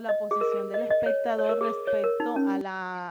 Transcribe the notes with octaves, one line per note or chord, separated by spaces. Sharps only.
D#5
G#4
A#4
A#4
D#5
D#5
C#5
C#5
A#4
G#4
C#5
A#4
D#4
C#4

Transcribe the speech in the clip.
la posición del espectador respecto a la,